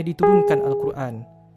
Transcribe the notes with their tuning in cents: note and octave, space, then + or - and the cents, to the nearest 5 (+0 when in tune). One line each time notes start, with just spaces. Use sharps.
G#4 -25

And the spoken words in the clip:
diturunkan Al-Quran